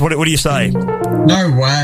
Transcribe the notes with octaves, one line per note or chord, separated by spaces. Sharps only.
C2
C3 F#3
C2 A#4
A4
A#2 F3 F4
D#4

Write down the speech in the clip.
What, what do you say? No way.